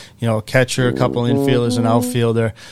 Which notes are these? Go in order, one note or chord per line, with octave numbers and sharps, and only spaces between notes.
C2
C#3
B3